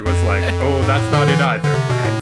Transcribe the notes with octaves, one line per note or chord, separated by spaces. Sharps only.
F2
G#2
A2
D3
E3
D3
C3
B2
A2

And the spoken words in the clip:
was like oh that's not it either but I'm